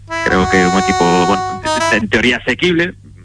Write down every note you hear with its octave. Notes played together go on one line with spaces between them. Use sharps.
E4
F#4
D#4
E4